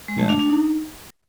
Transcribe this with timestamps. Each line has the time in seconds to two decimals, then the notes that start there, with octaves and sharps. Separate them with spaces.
0.08 G#3
0.19 A3
0.29 D4
0.39 D4
0.50 D#4